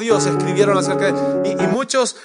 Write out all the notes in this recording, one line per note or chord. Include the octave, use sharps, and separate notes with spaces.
D3 G#4
F#3
C#4
G#4
C#4
F#3
E3 F#3